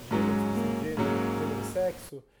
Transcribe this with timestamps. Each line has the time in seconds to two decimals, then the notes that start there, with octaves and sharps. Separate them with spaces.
0.11 G#2 F#3 G#3 C#4
0.55 A#3
0.97 G#2 F#3 A#3 C#4